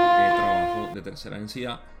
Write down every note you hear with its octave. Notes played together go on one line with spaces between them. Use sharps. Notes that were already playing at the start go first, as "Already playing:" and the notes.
Already playing: F4
F4